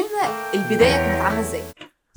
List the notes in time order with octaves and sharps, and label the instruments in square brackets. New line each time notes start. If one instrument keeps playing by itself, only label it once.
[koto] A3 A#3 A#4 [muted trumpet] G5
[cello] E2 [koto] C4 A#4 C#5
[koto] A3 E4